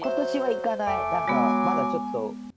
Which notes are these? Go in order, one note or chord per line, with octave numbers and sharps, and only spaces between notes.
F#3 C5 E5
A3 G#5 D6
F#3 G#3 B3